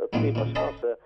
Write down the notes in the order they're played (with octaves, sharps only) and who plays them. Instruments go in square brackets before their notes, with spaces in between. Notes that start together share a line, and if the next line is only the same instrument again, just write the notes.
[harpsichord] A2 A3 B3 D4 F4 G4
A#2 C#3
C#4 A4 B4 D#5 A5 A#5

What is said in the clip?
تصيب أشخاص